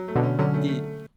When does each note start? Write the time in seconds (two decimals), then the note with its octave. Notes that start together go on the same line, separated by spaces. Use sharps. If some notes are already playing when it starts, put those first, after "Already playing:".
Already playing: F#3
0.08 A3
0.15 B2 D3
0.23 C#4
0.39 D3 F#3 C#4
0.54 A3
0.69 A3